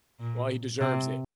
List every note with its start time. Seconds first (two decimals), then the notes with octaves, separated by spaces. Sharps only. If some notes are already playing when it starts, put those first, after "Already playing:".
0.20 A#2
0.81 C3